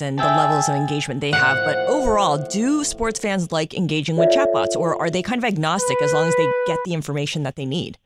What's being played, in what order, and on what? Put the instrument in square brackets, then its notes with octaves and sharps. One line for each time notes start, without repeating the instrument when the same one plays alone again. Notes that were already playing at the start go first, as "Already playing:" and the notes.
[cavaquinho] G#4 E5 G5 A5
[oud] A2 F3 A#3 [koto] F#5
[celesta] F4 A4 C#5 D5 E5
[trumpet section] B4